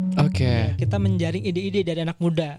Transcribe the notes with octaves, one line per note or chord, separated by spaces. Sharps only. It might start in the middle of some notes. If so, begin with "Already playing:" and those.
Already playing: F#3
F#2
B2
G#2
F#2
G#2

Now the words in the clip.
Oke. Ya, kita menjaring ide-ide dari anak muda.